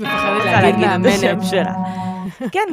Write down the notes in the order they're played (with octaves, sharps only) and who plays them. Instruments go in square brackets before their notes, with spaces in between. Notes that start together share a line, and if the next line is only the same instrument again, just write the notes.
[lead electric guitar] C#4 D#5
A#2 D#5
[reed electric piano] A2 [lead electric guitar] F#3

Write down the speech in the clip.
מפחדת לא רוצה להגיד להגיד את מאמנת. השם שלה. כן,